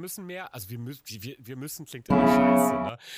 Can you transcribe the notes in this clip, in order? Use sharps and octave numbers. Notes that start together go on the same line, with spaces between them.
C#3 F#3 B3 C4 E4